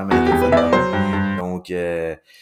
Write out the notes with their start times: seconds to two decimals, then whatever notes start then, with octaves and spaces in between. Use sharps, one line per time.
0.11 E2 F#4
0.27 G4
0.32 E2
0.42 B4
0.52 E2 E5
0.57 D5
0.72 F#3 C5
0.93 G2
1.13 G2